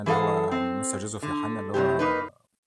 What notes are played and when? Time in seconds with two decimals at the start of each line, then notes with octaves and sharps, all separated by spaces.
0.06 E3 G#4 A4 F5 F#5
0.51 C4
1.22 D3
1.74 A2 C3 F#3 G4
1.99 A#3 D#4 B4